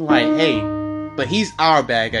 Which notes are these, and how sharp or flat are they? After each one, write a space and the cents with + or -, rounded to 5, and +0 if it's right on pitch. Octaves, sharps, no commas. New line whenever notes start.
D#4 -25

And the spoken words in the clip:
Like, hey, but he's our bad guy.